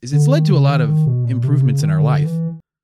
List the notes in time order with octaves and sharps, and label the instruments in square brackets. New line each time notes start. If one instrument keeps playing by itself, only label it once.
[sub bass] D3
D#3
C#3
D#3
D#3
B2
A#2
C3
C#3
D#3
D3
E3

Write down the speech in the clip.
is it's led to a lot of improvements in our life